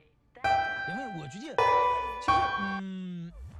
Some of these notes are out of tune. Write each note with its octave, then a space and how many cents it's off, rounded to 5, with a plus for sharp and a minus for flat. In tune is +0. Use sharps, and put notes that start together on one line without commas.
E5 -5 G5 +0
B4 +0 D5 -20
G5 +0 C#6 +0